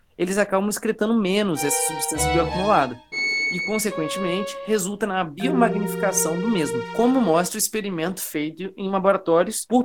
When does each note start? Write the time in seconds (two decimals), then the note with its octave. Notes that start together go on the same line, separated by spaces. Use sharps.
1.54 A#4 B4 G5
2.14 D2 D#3 B4 E5 F#5
2.48 D#4 G#5 A5
3.13 C#7
3.90 C#5
5.40 F3 F#4 G4 A#4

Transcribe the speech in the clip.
eles acabam excretando menos essa substância bioacumulada, e, consequentemente, resulta na biomagnificação do mesmo, como mostra o experimento feito em laboratórios por